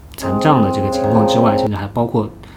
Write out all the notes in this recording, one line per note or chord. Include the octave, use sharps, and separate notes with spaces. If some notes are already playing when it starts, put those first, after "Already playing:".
G#3 C4
C#3
D#3
F3
C#3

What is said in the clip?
残障的这个情况之外，甚至还包括。